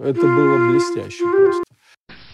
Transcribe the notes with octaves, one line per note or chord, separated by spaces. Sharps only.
F4
F4
G4
F4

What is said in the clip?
Это было блестяще просто